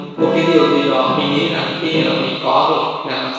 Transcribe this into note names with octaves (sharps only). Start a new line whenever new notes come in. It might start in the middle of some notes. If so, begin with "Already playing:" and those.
C3 E3 G3 C4 E4
C3 E3 G3 C4
C3 E3 G3 C4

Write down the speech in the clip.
một cái điều gì đó mình nghĩ là khi mà mình có rồi là nó